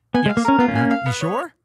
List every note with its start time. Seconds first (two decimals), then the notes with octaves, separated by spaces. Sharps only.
0.14 B3 G#5
0.26 G#3
0.29 F5
0.37 A#3
0.45 C#4 A#4
0.59 B3 F4
0.68 A#3 C#4
0.75 G#5
0.91 F5
1.06 B3
1.21 C#5